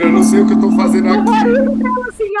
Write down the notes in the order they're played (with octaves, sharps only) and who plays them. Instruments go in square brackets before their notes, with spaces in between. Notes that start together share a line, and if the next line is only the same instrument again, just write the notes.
[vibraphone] A3 C4 D4 E4